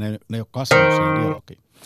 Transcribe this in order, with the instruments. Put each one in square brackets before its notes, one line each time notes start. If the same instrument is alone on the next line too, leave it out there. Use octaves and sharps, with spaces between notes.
[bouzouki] D#3 [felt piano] C5